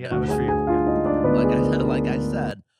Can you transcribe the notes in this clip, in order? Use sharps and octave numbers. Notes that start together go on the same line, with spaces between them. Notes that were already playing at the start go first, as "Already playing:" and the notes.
D2 F#4 F#5
G#4 G#5
D3
G#4 G#5
D4 F4 F5
D#4 D#5
G#3
D4 D5
D2 B3 B4
G#4
D3
A#4
D4 A#4
G#3